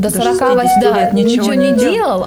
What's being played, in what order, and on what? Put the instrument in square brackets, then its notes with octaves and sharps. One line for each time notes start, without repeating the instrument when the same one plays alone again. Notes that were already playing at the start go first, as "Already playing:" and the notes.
[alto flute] F#4
B4
F#5
G#4
F5
A#4
A3
C#5
B4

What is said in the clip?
до, до 48 да, лет ничего, ничего не, не делал, делал,